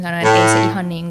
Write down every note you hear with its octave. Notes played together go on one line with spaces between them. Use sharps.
A2